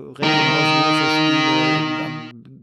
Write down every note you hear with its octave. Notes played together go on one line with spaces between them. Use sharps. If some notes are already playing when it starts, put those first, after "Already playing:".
D#4 A#4